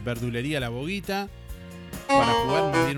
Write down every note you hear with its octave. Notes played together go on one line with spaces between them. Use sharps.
C#4
A#3
G3
E3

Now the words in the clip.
verdulería La Boguita para jugar más bien